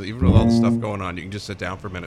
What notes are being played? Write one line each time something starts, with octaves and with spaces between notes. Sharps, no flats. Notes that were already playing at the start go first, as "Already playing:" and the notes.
F#2
G#2
A#2